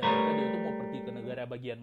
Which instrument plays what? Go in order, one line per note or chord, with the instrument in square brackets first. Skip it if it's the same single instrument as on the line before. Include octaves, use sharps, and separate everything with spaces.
[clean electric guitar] G3 A3 A#4 B4 C#5